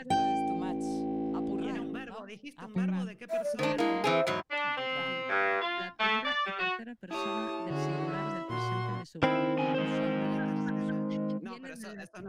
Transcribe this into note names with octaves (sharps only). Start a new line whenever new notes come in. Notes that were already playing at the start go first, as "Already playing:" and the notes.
A1 G5
F#3
E5
D5
D#3 D4 C5
G#3 A#3 E4
E3 C4 G#4 C5
E2 G#2 F#3
D4
C4
G2
F4
A3
D5
G3
F#4
E4 G4 C#5 A5 D#6
D3 C#4 F#4 G#4
E5 B5
A#2 F#4 C6
D#3 C4 E4
F2 B2 G#5
G#3 C5